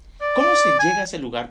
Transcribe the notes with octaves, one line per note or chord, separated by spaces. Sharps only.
D5
D5
G#5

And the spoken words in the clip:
¿Cómo se llega a ese lugar?